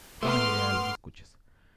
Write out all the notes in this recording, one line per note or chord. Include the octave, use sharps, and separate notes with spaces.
A3 B3 C6 D6 F6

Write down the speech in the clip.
la mayoría de los escuchas.